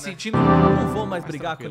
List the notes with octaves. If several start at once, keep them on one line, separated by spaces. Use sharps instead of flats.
E2 C3 G3 D4